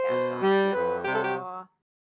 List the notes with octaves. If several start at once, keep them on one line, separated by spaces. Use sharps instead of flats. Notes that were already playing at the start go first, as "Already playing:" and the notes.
Already playing: C5
B2
G3
F2 B4
C3 G3 G4
A4
G4